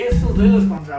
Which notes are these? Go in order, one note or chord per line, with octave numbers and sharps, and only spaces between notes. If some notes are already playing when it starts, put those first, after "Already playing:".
E3
B3
G3